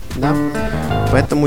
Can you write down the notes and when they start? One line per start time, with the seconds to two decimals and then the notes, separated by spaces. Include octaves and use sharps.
0.23 D3
0.55 A3
0.73 D#2
0.89 G#1 F5